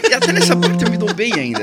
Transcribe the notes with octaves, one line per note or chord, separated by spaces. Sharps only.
F3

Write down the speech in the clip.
E até parte eu me dou bem ainda.